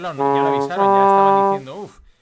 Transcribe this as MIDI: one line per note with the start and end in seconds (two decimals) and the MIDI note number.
0.19 0.64 49
0.78 1.53 55